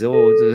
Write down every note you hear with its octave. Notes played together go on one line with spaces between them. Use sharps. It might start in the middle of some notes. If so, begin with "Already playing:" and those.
A4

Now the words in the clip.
Eu,